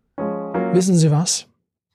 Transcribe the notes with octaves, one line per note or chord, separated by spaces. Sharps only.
F3 G#3 C#4
F#3 A#3 C#4 F4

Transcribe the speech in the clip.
wissen Sie was?